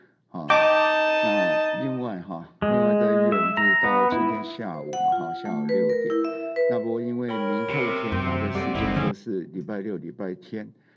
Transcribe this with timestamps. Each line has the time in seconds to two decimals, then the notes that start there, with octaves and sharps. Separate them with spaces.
0.50 D#4 D#5 G5 A5 D6
2.62 G#3
3.32 E5
3.57 A#5
3.84 B3
4.12 E4
4.74 C5
4.93 F#5
5.12 F4
5.45 A3
5.69 B4
5.89 A#4
6.10 E4
6.25 E5
6.56 B4
7.29 A#4 C#5 G5 B5
7.70 C3
8.12 F#2 C4 C6
8.55 G3 A#3 A4 D5 F#5
8.75 F#1 B1 F3 C4 E4
8.96 D3 D#3 G#3 C#4